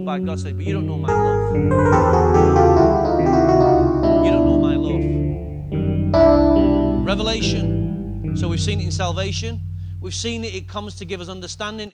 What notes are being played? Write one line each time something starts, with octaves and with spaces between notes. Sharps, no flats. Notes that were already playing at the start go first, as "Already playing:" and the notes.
Already playing: F#3
F#2
D#3 G3
G#1 G#4 A#4
F#2 D3
C5
B4
A#4
E2 G4 A4
F#4 G#4
C#3 E3 G3 G4 A4
F4 G4
D2 E4 F#4
D#4 F4
C3 D#3
G4
E4 F#4
F#4
C#2 D#4 F4
B2 G3 D4 E4
D2
D3 F3
G1
F#2 D#3 G3
C2 D4 E4
B2 G3
A1
G#2 E3 G3
G#1
F#2 D#3